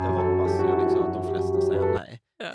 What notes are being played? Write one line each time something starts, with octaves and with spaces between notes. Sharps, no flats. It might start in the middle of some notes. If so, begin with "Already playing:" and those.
Already playing: F#2
F#3
A4
F#2
F#3 G4
F#4
F#2
E4
F#3
F#4
F#2 F#4
F#3
G4
F#2
F#3 G4
F#2 B4
A4